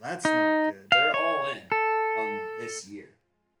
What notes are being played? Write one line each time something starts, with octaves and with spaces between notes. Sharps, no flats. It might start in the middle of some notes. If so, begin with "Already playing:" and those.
D#4
F5
C#5
A4